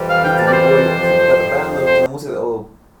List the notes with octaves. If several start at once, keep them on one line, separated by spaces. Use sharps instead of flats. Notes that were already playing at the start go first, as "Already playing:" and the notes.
Already playing: F2 C3 E3 G3
F5
G5
A5
D5
C5
F2 C3 F3
C5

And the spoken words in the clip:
listo, yo puedo gente está tratando, escuchando música, o,